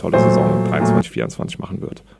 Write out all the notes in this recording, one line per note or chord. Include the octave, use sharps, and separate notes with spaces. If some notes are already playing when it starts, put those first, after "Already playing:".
A#2 F#3 A3 C5
A#2 F#3 A3